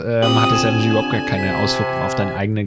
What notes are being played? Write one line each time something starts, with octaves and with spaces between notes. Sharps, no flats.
C4 F4 G4 D#6 F#7
D3 G#5 E7
C3 B6